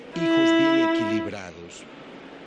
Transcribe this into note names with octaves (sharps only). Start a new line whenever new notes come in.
E4